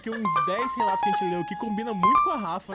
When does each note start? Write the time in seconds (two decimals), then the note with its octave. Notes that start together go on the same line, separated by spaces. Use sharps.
0.25 C6
0.36 D6
0.59 C6
0.80 A#5
1.03 G#5
2.03 C6
2.15 D6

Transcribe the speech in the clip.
que uns 10 relatos que a gente leu aqui combina muito com a Rafa,